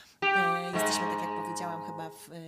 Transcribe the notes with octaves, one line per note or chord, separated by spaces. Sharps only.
G4
G#2 G#3